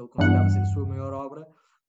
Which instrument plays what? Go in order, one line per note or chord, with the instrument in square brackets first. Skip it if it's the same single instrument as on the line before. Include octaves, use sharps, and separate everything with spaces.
[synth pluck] E2 G2 F#5